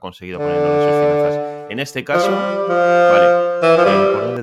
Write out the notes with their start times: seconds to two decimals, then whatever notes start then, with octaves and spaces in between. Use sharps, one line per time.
0.37 D3
2.14 F3
2.23 G3
2.69 F3
3.62 E3
3.77 F3
3.85 G3